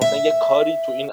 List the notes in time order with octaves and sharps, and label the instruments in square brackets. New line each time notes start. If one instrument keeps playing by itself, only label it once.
[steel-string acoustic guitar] E5